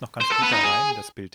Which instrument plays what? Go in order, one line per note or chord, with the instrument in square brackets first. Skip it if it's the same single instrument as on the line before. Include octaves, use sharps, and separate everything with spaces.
[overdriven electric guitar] C5
A4
B3
D#4
G#4